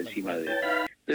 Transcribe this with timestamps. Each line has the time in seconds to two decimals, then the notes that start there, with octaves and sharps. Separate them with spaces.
0.47 E4 B4 C#5 G5 A5
0.62 D#4 B4 E5 F5 B5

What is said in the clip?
encima de, de